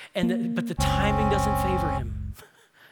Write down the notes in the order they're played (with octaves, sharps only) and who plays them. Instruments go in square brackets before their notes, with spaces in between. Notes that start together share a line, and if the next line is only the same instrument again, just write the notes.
[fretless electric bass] A#3
[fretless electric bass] F#1 C#2 [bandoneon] C4 C#4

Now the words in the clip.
And the, but the timing doesn't favor him.